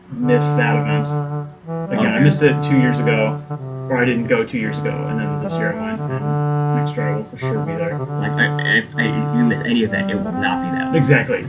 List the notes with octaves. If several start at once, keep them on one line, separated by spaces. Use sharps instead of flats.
D3
E3
G3
G3
D3
D3
C3
D3
G3
E3
A3
D3
C3
D3
D3
C3
D3
E3
E3
D3
C3
D3
D3
G3
A3
C4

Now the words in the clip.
miss that event. Again, I missed it two years ago, or I didn't go two years ago, and then this year I went, and next year I will for sure be there. Like if, if you miss any event, it will not be that one. Exactly.